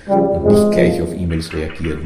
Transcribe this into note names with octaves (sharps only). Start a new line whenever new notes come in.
C#2 C#3 F3 G3
C2 C3 F3 G#3
C2 A#2 F3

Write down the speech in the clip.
und nicht gleich auf E-Mails reagieren.